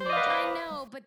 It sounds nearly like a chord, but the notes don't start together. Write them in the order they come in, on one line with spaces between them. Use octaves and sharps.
C5 D5 D#5 F5 B4